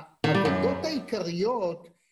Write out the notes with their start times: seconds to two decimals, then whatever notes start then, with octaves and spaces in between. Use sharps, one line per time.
0.24 D#3
0.34 G3
0.45 F#2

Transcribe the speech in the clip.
האבדות העיקריות